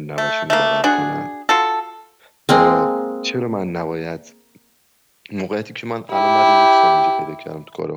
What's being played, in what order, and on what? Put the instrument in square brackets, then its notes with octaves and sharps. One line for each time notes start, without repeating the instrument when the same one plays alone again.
[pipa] A3
A3 A#3
D4 F#4 G#4
F4 F#4 A4
[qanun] G#3 A#3 C4
[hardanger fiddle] E4 [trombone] G4